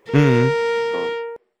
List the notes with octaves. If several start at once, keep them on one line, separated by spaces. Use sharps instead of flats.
A#4